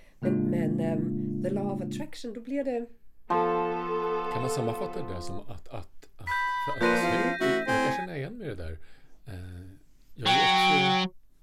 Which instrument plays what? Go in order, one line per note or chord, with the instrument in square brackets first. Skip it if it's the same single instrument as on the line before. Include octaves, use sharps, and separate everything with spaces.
[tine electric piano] A2 C#3 G#3 A#3 D4 F4
[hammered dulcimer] F3 [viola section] B3 A4
[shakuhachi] B5 [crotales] G6 B6
[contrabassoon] A#2 [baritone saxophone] F3 [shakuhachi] B4 [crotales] G6 A#6 D#7
[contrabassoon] E2 [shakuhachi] F5
[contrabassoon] A1 [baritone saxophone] F#4 [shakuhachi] E5
[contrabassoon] A2 [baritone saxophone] C4 [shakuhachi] G#5
[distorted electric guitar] F#3 [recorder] G5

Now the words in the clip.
Men, men ehm, the law of attraction, då blir det... Kan man sammanfatta det där som att... att, att för alltså, Mm. jag, jag kan känna igen mig i det där. Eh, jag har ju också